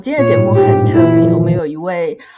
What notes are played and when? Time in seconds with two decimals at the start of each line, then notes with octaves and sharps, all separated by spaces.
0.18 A#2 C#5
0.30 G#2
0.38 A2
0.56 G#2 G4
0.66 G2
0.75 F#2
0.84 G#2
0.93 A#2 E4
1.03 E3
1.13 E3
1.22 F3
1.32 D#3